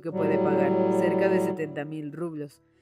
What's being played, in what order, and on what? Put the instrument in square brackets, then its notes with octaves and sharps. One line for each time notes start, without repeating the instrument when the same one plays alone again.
[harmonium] A2 F#3 G3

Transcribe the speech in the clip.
que puede pagar, cerca de setenta mil rublos.